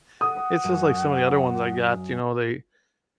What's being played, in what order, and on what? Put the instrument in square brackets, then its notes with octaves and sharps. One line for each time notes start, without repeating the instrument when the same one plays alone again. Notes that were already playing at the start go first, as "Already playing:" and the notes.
[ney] F#5 [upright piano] D#6
[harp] F#2